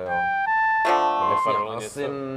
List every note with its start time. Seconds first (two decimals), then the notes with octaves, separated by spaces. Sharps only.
0.09 G5
0.47 A5
0.85 D3 F3 A3
1.22 C6